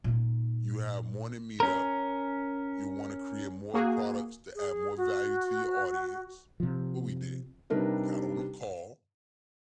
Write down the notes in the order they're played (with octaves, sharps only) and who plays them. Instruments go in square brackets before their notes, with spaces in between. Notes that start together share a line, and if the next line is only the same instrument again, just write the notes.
[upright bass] A#2 D#4
[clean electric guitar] C#4 A#4
[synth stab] A#3 F#4 G#4
[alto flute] G#4
F#4
[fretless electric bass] C3 F3
[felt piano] C3 G3 D4 D#4 A#4 B4